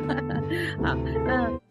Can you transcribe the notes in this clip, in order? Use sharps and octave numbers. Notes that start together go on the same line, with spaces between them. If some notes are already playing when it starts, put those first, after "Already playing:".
Already playing: E2 D3 A3 A4
G2 D3 A3
D2 C3 E3 A3
A4
E2 E3 G3 C5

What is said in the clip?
好，那